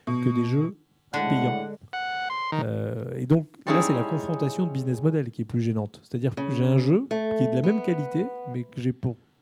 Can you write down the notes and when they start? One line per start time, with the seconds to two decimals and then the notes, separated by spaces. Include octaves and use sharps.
0.07 B2
1.14 A2 D3 G#3 F#5
1.93 F#5
2.30 C6
2.52 D#3
3.67 G3 G#3 C#4 D#4 E4 G#4
6.37 C#3
7.11 A3
7.64 B3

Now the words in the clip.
que des jeux payants. Euh, et donc là, c'est la confrontation de business model qui est plus gênante. C'est-à-dire j'ai un jeu qui est de la même qualité, mais que j'ai pour